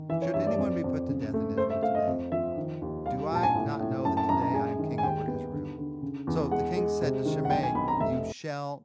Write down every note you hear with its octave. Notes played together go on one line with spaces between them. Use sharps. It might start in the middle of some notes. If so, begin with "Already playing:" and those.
Already playing: D#3
E3 E5
C#5
G2 E5
D5
F2
F2
C#3
A3
A3 C5
E5
A3 F5
D#5
F2
F3 E5
D#3
D#2
G3 F5
A#2 A5
G#5
A2
A2
F#2 A5
A5
F#2 A#5
A#5
G#3 G#5
D#3
G#5
D#2 G5
B3
D3
D3
C#3
E2
G#3 F#5
G#3
C3
D#3
F#5
B1 G5
G#5
B1 B5
A#5
F1 E5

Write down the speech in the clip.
Should anyone be put to death in Israel today? Do I not know that today I am king over Israel? So the king said to Shimei, you shall